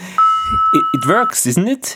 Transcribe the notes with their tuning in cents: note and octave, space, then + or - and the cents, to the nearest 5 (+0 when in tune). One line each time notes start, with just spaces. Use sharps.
E6 -20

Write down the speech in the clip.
It, it works, isn't it?